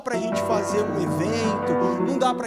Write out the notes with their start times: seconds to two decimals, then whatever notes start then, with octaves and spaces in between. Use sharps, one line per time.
0.13 F#3 E5
0.32 G2
0.51 F#3
0.69 G1
0.88 D#3
1.07 G2
1.26 G1
1.44 G2
1.63 B3
1.81 F#3
2.00 F#3
2.18 B3